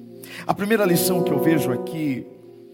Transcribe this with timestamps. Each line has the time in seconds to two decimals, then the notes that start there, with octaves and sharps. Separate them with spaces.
0.82 F#3 B3 F4 F#4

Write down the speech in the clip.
A primeira lição que eu vejo aqui,